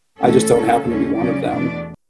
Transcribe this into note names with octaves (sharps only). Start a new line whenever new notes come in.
A2 E3 A3 C#4 A4
C#3 G#3 C#4
E2 D3 G#3 C#4
C#3 F#3 C#4 D5
E2 B2 A3 D4 D5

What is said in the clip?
I just don't happen to be one of them.